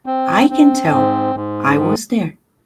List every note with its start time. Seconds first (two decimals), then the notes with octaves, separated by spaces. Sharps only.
0.06 C4
0.50 C4
0.93 G#2
1.35 G#2
1.79 D#3